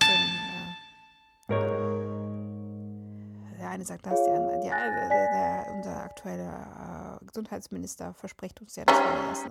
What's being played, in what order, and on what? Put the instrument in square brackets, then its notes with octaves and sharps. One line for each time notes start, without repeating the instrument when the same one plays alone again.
[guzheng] A5
[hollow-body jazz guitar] G#2 A#4 C#5
[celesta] F4 G#4 C#5 F5
G#5 F#6 A6 A#6
D5 G#5 B6
[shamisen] G3 C#4 D#4